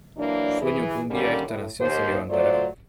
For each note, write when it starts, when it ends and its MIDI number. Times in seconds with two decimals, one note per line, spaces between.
0.17 0.61 52
0.17 0.61 54
0.17 0.61 58
0.17 0.61 62
0.62 1.01 52
0.62 1.01 68
1.10 1.43 50
1.10 1.43 51
1.10 1.43 55
1.10 1.43 58
1.10 1.43 61
1.47 1.67 45
1.80 2.19 39
1.80 2.19 72
2.30 2.67 54
2.30 2.67 57
2.30 2.67 65
2.30 2.67 72
2.30 2.67 74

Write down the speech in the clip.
Sueño que un día esta nación se levantará